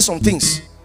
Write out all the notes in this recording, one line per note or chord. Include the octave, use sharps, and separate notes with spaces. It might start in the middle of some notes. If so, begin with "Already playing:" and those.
A2
D#3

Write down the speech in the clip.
some things.